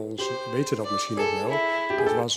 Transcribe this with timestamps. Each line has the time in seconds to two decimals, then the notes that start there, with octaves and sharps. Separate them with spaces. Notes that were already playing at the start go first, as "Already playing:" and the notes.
0.18 G4 C5
0.84 D5
1.17 G#4 A4
1.49 E4
1.90 G4
1.98 G#4
2.06 A4